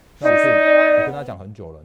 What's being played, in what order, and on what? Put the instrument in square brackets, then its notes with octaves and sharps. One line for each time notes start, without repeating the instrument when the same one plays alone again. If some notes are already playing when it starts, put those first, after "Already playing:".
[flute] D#4 [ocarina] D5